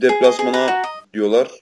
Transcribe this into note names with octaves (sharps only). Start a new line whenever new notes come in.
G#4
D#5
G#4
B4 A#5
F#4
D#5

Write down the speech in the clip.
deplasmana diyorlar.